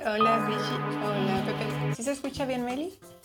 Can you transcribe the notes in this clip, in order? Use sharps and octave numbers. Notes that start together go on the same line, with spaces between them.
D3 G#3 B3 D#6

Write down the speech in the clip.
Hola, Brigitte. Hola, Pepe. ¿Sí se escucha bien, Meili?